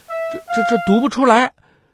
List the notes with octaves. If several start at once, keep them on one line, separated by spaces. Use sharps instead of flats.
E5
F5